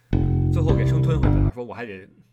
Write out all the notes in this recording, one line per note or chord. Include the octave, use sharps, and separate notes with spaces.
F1
C2
G1